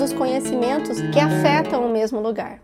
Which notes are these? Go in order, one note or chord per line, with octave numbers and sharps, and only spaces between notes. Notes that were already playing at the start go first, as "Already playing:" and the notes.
Already playing: E3 A3 F#4
C#4
A3
A3
E4
G#4
D#3
D#3
F#3
A3
G#3